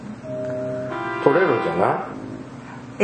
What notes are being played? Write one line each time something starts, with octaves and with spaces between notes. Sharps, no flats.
G2 C3 D#5
E4 F4 G4
G#3 F#4 G5
G#1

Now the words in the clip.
取れるんじゃない？